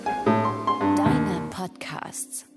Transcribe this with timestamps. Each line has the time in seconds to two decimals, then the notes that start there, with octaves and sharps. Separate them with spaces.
0.06 G#5
0.26 A2
0.45 C6
0.67 C6
0.81 G2
1.06 D#2